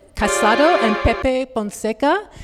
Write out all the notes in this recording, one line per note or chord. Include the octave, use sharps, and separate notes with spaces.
F4 G4 G#4 C#5 D5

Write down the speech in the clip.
Casado and Pepe Fonseca.